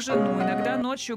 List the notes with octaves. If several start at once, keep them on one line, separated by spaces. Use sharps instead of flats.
C#2 B2 G#3 C#4 C#5 F5
D#5 F#5
D#5